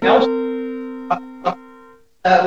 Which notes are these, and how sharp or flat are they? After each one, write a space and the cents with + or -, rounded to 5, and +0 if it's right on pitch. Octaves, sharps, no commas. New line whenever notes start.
C4 -20 A#4 -35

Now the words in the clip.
else? Uh,